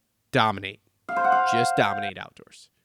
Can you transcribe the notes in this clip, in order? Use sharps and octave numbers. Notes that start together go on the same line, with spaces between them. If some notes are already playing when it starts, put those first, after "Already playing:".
F5
C5
F#5
F5